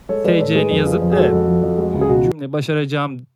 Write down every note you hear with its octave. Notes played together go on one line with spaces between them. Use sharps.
G#3 A4 C#5
G#3 B4 D5
A2 A4 C#5
G#3 G#4 B4
F2
F3
F2
G#4
G#3 F#4 A4
F2
F3
F2
G#3 F#4
C#2
G#4
B2 F#4